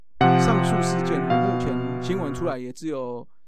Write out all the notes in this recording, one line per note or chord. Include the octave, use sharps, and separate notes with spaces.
C3 F3 F#5
B2 F5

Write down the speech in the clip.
上述事件哈，目前新闻出来也只有